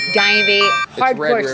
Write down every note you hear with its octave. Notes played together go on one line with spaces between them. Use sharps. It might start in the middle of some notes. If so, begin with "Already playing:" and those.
Already playing: A#6 D7
G6
D6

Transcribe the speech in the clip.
divey, Red hardcore River?